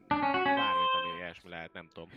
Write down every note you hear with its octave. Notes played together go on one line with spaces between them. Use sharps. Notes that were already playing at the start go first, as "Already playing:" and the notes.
D4
C#4
F#4
C#4
C5